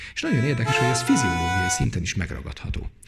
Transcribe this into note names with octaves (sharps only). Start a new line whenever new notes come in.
E4
F4 A4
B4 F#5